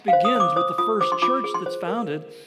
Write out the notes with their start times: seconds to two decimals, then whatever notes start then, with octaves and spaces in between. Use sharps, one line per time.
0.08 C5 F5
0.25 D#6
0.35 C5 D6
0.56 C5 D#6
0.78 F4 D#6
1.01 C5 D6
1.12 C6
1.22 F4 D6
1.44 G#4
1.54 C6
1.66 C5
1.87 A#4